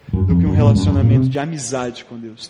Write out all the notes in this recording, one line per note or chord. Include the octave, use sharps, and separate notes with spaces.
F#2
F2
F#2
A#2
G#2
F#2
F#2
A#2
C3